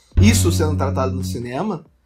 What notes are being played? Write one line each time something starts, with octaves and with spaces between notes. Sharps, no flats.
F#2